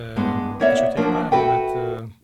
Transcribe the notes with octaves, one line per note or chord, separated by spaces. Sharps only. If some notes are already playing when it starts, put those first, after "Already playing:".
G2 G#3 B3
A#3 B3 C#5 D5 E5
F3 F#3 A#3 D4 C#5
F#4 A4 B4 E5 G5